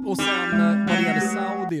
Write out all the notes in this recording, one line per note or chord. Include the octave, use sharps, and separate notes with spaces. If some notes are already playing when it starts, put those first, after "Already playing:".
Already playing: C4
G3 D#4
G#3
F#3 A3
G4